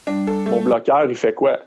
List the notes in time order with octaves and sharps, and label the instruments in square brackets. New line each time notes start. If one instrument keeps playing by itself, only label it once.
[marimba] G3 [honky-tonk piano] D4
[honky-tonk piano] A4
A3